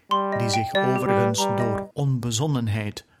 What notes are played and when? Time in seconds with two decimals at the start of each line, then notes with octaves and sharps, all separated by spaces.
0.11 G3 C6
0.32 D#5
0.54 G5
0.75 G3 D5
0.96 G4
1.07 G3
1.17 B4
1.38 G3 A#5
1.60 D#5